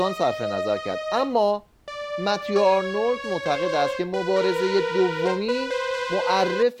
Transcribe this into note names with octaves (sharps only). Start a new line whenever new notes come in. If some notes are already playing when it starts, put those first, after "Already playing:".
Already playing: D#5
D5
C#5
C#5
C5
C5
C5
B4
A#4
B4
C5
B4
C5
B4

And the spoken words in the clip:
آن صرف نظر کرد. اما متیو آرنولد معتقد است که مبارزه دومی معرف